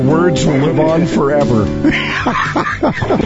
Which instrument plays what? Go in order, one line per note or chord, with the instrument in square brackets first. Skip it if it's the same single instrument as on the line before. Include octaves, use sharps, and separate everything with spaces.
[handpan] G3 C4 D#4 F#4 G4
F3 E4
D3 F3 A3 F#4 A4 C#5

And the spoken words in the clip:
words will live on forever.